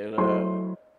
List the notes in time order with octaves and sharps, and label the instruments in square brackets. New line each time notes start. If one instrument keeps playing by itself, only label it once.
[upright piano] F#3 A3 E4 C5 C6